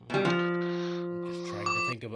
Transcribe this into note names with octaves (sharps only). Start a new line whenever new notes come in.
B2 G3
F3
D6